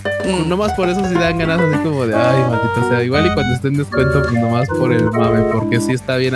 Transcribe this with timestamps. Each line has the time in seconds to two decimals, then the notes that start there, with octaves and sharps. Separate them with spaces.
0.05 D5
0.20 D5
0.33 A#5
0.68 F#5
0.83 F#5
1.04 C#5
1.15 F4
1.45 C#4
1.58 B4
1.73 D4
2.13 C#4 E4 D5 D#5
2.52 A#4
2.80 B3 F#4
3.14 F2 G#3 D#5 F#5
3.37 F#5
3.92 D#2 F#4 G4 C#5 D5 F6
4.34 D5 F5
4.70 D#3 E3 D#4 F4 B4
5.14 A3 F4 G#4 A4 D#5 F#5
5.59 G#3 D4 E4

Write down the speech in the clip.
Pues nomás por eso sí dan ganas así como de, ay, maldita sea. Igual y cuando esté en descuento, pues nomás por el mame, porque sí está bien